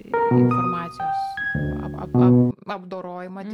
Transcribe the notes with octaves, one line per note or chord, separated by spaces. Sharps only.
A#4
B2
D#6
G5
G#6
D2
B2